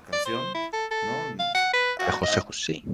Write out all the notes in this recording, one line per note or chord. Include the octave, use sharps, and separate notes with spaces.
D5
C5
E4
A4
A4
F5
F#5
B4
F#4
D#5